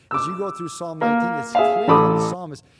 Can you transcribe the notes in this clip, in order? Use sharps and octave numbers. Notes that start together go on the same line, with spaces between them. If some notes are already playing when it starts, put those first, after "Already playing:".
D6 E6
A#3 A#4
G#4 E5 F5
A1 A4 B5 D6 D#6